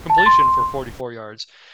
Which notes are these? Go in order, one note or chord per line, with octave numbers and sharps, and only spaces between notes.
A5
A6
C6